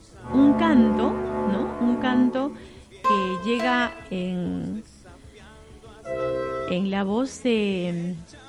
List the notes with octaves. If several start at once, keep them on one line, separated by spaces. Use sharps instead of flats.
D2 B2
C5
E4
C2 C5 E5